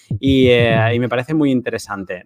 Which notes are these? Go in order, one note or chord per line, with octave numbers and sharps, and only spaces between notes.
G2
E2
F#2
G2
B2
A2